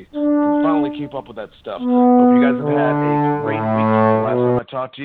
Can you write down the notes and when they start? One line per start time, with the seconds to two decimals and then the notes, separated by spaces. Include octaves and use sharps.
0.15 D4
1.79 B3
2.61 D3
3.42 A2
4.24 B2